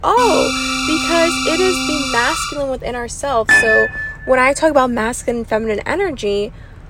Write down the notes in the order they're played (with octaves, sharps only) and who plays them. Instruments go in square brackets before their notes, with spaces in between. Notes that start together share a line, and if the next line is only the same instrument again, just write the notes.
[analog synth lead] C4 [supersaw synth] D6 E6 F6
[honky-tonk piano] A6 D#7